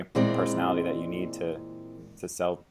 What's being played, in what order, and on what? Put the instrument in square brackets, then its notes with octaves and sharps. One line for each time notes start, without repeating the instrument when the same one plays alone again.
[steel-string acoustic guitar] A#2 E3 G#3 C4 D5